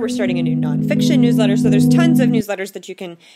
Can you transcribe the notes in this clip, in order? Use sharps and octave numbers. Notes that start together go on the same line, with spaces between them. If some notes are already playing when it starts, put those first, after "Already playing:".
Already playing: B3
G#3
D#3
D#3
G#3
G#3
D#3 B3
D#3
G#3
G#3
D#3 B3
D#3
G#3
G#3